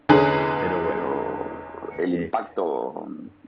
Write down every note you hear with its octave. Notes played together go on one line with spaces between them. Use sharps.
F1 E2 D3 C#4 G#4 B4